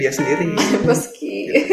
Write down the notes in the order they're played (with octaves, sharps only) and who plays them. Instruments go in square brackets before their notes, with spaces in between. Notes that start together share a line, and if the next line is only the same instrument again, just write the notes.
[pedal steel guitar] D4 A#4
G#3
[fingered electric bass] D#3 F3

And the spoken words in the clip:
dia sendiri. Meski.